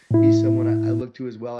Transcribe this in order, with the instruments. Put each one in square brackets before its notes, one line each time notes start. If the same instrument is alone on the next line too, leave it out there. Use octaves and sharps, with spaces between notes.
[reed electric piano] A2 E4